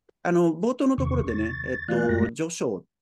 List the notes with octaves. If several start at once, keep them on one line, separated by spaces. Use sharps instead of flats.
E2 C3 D#3 C#6
A6
E3 A3 F4 D5 F5 F#6
F#2 G#3 A3 F#4 A#6